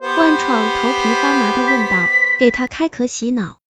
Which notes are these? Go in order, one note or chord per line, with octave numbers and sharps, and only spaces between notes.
B3 G4 C5
B6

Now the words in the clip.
万闯头皮发麻的问道。给他开壳洗脑。